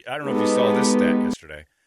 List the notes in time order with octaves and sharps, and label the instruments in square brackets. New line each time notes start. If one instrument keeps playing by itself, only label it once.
[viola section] G#3 B3 D#4 G4 A4